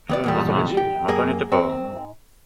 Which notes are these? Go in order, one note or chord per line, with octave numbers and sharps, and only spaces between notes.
D#2 B3 D5
E2 A#2 G3
G4
F#2 A#3 G#4
C4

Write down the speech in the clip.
Czy, jest aha, trochę dziwnie. No to nietypowo. No.